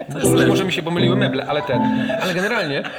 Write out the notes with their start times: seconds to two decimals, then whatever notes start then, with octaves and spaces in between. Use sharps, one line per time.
0.23 E2 C3 E3 B3 G4
0.97 C3 G3 B3
1.35 A4
1.47 G5
1.60 B5
1.72 D3 A3 C4 A5
2.09 E5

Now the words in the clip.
To jest Już może mi się pomyliły meble, ale ten. Ale generalnie,